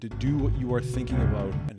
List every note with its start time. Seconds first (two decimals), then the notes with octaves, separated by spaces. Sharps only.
0.11 G#1
0.27 A2
0.39 G#1
0.54 D3
0.69 B2
0.94 B1
1.10 C2
1.22 G2
1.39 A3
1.52 D3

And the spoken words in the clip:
to do what you are thinking about, and